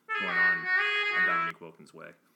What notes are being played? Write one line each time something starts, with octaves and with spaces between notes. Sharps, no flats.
A4
G#4
F#4
F#4
G#4
G#4
F#4
E4